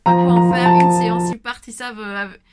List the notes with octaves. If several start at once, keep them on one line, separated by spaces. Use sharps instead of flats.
F3 A#5
F3
A#5
F3
A5